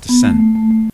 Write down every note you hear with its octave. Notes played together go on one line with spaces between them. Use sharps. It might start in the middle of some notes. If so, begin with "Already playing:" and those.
B3
A3
A3
A3
A3